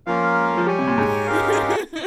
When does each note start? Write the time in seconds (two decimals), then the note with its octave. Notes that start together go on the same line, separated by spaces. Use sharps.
0.06 F3 A#3 C#4 F4 A#4 F5
0.57 F3
0.66 G3 G4 C#5 G#5
0.79 C3
0.87 A#2
0.98 G#2
1.27 G#3 C#4 G4 A#4 F5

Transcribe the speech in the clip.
Ja, bei Lena.